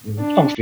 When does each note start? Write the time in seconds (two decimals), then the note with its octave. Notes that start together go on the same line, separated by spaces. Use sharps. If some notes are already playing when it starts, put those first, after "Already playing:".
0.19 D4